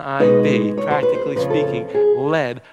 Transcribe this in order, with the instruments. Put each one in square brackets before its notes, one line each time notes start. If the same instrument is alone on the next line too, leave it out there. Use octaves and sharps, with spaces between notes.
[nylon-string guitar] B2 G#3 B3 D#4 B4
C#5
C5
B4
C5
F2 C#3 F3 B4
A4
G#4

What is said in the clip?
I be, practically speaking, led